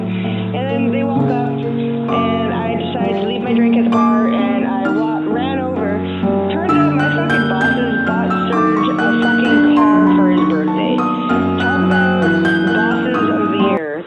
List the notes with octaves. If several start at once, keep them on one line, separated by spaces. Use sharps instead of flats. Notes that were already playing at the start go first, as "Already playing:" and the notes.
Already playing: A2 F#3
A2
A#3
C#3
A#3
F#2 D6
F3
G3
A#2
A#2 D6
C4
D#3 F6
F#2
F#2
G3
D3 E6
F#6
A#3
G6
F2 G6
F#3 F6
E6
D#3 D6
C#6
A#3 F#6
F#6
G2 F#6
C6
F#3
B5
D#3 C#6
A5
B3
D#6
F#2 F6
F#6
F#3
F#6
E3 F#6
G6
A#3 F#6
F6
G#2 D#6
G3 C6